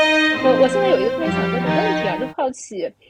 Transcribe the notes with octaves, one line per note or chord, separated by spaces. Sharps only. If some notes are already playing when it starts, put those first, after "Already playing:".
Already playing: D#4 D#5
A#2 F3 C4 C5
F2 F3 G3 G4
D#3 D#4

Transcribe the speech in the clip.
我我现在有一个特别想问的问题啊，就好奇，